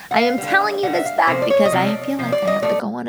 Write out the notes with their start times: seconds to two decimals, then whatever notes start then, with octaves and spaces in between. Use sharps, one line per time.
0.11 F#5
0.16 F5
0.38 D3 G3
0.83 D3 G3 F#5
0.95 E5
1.05 F5
1.27 C3 F3 A3 C5
1.42 D5
1.50 C#5
1.65 D#5
1.72 C3 F3 A3 D5
2.19 C3 F3
2.32 D5
2.47 D#5
2.62 F3 A3 D5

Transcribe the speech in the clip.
I am telling you this fact because I feel like I have to go on